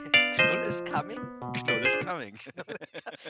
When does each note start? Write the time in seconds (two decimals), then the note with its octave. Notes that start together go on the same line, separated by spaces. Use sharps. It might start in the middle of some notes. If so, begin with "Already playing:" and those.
Already playing: D4
0.14 B3 D5 F5
0.39 F3 C5 D#5
0.65 F4
0.91 D4
1.17 B3
1.42 B2
1.68 F4 B4 D5
1.85 G#4 C5
1.94 D4